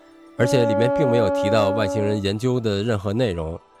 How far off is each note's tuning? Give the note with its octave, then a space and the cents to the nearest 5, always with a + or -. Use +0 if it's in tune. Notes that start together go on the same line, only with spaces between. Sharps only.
C#4 +30